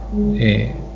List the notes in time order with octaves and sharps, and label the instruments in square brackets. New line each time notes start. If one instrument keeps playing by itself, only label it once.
[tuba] G#3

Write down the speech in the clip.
eh,